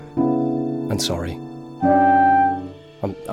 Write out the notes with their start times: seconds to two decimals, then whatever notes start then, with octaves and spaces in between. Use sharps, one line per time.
0.17 C#3 B3 E4
1.82 F#2 D4 D5 G5